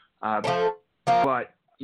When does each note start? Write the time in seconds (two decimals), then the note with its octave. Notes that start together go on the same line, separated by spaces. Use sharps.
0.44 F3 A3 D4 A4
1.07 F3 A#3 F4